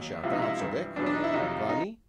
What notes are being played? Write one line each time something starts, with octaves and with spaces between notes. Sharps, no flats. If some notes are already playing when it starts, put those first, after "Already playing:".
Already playing: D#2 F#3
C#2 C3 F3 E4
D#4
E4
G2 E3
E2 B2 F#3 D4
D4
D#4
E4
F2 C3 D#3 F#3 D#4
D#4